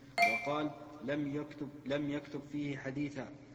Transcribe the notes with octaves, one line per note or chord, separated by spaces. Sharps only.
F5 D7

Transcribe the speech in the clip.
وقال لم يكتب لم يكتب فيه حديثا.